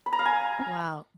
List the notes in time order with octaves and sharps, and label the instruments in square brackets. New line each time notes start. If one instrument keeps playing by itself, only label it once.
[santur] B5
A#5
F5
G#5